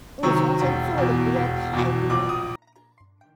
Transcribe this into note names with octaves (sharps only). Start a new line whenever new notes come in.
C3 D#3 F#3 C#6
E1
E2 B2
E1
E2 B2
A#1 D6
D#6